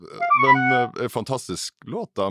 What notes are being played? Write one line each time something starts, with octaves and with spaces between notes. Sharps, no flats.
F5
D6
C#6
B5
F#5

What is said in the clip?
men, en fantastisk låt, da.